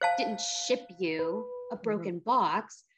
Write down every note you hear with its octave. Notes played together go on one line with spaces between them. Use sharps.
C5 F5 A5
B4